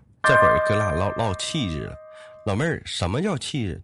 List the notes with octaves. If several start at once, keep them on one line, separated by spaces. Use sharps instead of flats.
D#5 C6 D6 G6 A6